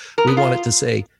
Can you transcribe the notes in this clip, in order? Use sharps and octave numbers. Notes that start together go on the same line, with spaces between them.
A#4
B3
F4